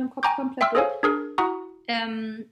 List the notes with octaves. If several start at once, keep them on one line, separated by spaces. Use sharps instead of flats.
G5 G#5 A#5 C#6 D6 G6
E5 G5 C6 E6 F6
G#4 A4 C5 C#5 F5 G#5
D4 G#4 A#4
E4 F#4 F#5 A#5 C#6 D#6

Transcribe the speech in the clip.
im Kopf komplett durch? Ähm,